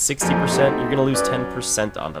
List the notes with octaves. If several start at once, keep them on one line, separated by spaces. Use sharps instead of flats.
F2 A#2 F3 G#3
G3 A3 C4 D#4 F#4
F#3 C#4 B4 D5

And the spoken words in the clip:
60% you're going to lose 10% onto